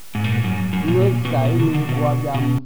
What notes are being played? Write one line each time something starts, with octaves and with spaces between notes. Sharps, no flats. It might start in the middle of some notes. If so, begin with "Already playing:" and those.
G#2
A#2
G#2
F#2
F#2
A#2
A#2
B2
A#2
B2
D3
D3
B2
B2